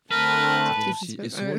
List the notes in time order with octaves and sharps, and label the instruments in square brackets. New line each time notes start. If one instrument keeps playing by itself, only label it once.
[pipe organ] D3 A3 C4 [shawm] A#4 [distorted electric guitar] B4 [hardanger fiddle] A5